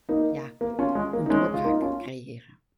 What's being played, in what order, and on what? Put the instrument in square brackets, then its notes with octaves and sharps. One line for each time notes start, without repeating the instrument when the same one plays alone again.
[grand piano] A#3 D#4
A#3
C#4 F4
G#3
A#3
D#4
G#3 C#4
F4
A#3 D#4
C#4 F4